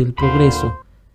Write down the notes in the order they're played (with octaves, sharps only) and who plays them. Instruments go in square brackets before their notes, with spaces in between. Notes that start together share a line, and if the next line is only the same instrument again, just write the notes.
[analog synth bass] D#2 [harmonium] A#2 D3 [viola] C5 [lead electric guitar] F5 B5